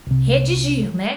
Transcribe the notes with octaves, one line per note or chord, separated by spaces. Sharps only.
C2 C3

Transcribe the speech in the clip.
Redigir, né?